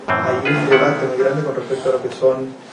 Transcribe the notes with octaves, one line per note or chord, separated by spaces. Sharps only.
F#2 A2 E3 C4
F4 G#4 B4
C3 D#3 B3 E4 F#5
G3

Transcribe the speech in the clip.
hay un debate muy grande con respecto a lo que son